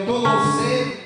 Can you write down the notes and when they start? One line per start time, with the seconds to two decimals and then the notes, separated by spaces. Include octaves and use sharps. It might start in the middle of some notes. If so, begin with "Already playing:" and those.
0.25 D3 C#4
0.44 D3
0.64 D3